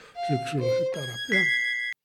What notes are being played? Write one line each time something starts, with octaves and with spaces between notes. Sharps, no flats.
F5
C5
G#6
B6 C7